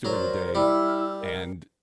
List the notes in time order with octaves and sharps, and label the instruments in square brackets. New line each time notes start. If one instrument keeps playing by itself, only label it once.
[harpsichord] F#3 [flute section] A#4 C5 D5
[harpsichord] G3 [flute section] E4 E6 F6
[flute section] A#4